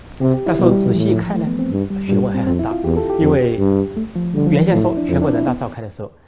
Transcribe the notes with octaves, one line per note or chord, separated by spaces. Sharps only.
C3 G4
G4
E4
B2 G3
G3
F3
A2 E3
F3
A3
B3
C4
G2
G3
G2 G3
C4
F2 C4
E4
F4
E2 G4
A4
G4
F2
G2
A3
F3
D3 G3
F3
E3
A2 F3
E4
D4
F2 C4
D4
E4
B3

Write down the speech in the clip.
但是仔细一看呢，学问还很大，因为原先说全国人大召开的时候，